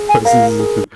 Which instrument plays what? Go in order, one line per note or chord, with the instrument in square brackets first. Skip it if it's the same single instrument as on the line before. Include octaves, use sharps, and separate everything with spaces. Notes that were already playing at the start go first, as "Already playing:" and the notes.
Already playing: [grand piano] G#4
[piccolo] G#5
[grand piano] A#4 [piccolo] F5
[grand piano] G#4